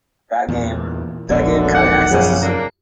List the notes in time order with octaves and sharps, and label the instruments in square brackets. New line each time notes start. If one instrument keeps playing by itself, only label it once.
[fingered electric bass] E2 A#2
[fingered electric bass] E1 A#1 B2 [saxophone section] F#2 D3
[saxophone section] D#3 D5 F#5
[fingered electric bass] F#2 F3 [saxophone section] C#3
[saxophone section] A#3 D4